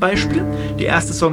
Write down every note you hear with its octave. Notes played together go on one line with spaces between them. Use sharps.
C#2 G#2 D3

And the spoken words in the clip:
Beispiel. Der erste Song